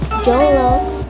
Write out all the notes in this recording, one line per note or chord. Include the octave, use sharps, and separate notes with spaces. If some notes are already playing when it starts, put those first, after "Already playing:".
A4
G#4
G4
D4
F#4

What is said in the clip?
John Locke,